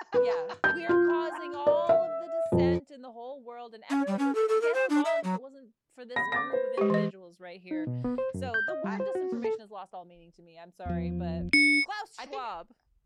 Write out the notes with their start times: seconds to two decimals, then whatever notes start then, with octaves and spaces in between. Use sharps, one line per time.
0.14 B4
0.64 G6
0.89 F4
1.67 D5
1.89 E5
2.52 F2
3.90 C#4
4.07 G3
4.19 C#4
4.35 A4
4.49 A4
4.62 A#4
4.74 C5
4.90 D4
5.05 E5
5.24 F#3
6.16 B5 A#6
6.32 D6 A6 A#6
6.50 B4 C5
6.78 G#3 G4
6.90 E3 D#5
7.71 D#4
7.87 B2
8.04 B3
8.18 C5
8.34 F#2
8.54 G6
8.68 D#5
8.84 G3
9.00 C5
9.15 F#4
9.32 A#3
9.44 A4
10.85 E2 F3
11.53 D4 C#7